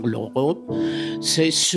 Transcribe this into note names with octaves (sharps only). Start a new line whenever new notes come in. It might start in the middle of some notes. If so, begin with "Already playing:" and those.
Already playing: B3
D3 A3 E4